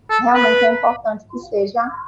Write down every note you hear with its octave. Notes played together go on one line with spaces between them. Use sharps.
A4
B4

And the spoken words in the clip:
realmente é importante que seja